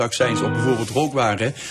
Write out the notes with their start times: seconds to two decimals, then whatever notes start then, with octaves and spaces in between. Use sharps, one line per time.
0.21 D#3 B3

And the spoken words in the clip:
accijns op bijvoorbeeld rookwaren,